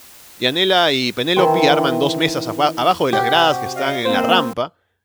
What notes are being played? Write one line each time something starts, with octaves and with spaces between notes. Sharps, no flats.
D#3 E3 C4
C3 F#4 G4
D5 D#5 F5
A#3 C4 C5